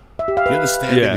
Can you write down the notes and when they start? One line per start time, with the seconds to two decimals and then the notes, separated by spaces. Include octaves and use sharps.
0.19 E5
0.28 G4
0.37 F5
0.46 B4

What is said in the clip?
Do you understand Yeah.